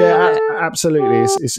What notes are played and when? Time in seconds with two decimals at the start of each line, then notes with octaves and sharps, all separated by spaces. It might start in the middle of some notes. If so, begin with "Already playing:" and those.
Already playing: A4
0.98 G4